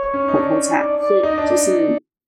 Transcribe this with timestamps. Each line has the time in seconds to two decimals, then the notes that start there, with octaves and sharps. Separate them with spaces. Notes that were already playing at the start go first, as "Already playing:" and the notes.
Already playing: C#5
0.14 C#4
0.28 D#4
0.36 D4
0.79 D5
1.02 D5
1.23 D#4 D#5
1.38 D4